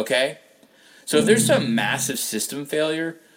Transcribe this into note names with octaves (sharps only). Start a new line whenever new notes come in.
C3 E3 A3 A#3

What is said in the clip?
Okay, so if there's some massive system failure